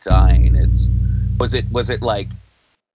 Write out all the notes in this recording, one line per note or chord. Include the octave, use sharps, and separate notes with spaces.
A#1 F#2